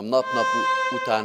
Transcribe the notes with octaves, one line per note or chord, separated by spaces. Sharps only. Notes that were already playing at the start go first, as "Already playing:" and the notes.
C5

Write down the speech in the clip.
nap-nap után